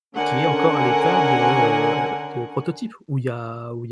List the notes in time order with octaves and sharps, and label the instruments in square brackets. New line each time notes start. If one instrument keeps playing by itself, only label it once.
[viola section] D3 C#4 A#4 F#5 G#5